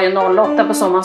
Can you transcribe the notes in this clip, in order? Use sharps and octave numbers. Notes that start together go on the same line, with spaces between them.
A#4
C#5
D4 D5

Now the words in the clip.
ju 08 på sommaren